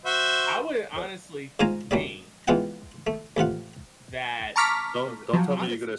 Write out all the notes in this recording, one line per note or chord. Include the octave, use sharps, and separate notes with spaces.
F#4 C5 E5
G#2 F4 C5 G#5 A#5
F#2 F#3 G3 D5
B2 E3 G#3 F4 F#5 G5
A3
A1 C3 F4 F#5
A5 A#5 C#6 D6 F6 B6
F3 F#3